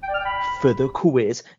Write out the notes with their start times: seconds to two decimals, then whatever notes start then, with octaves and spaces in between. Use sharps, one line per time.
0.03 G5
0.09 D5
0.14 F6
0.20 G5
0.25 B5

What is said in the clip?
for the quiz.